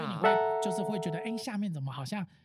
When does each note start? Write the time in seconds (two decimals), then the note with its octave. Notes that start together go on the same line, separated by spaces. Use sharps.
0.24 A4 E5 F#5 A#5